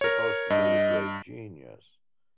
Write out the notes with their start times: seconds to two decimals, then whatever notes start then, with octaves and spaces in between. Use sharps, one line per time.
0.01 A#4 C#5
0.50 G2 D#5